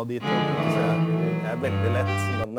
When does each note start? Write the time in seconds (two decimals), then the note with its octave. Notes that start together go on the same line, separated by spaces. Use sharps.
0.21 D3 F3 G#3
0.52 D#3 E3 A3
1.12 F#3
1.60 G2
2.06 G4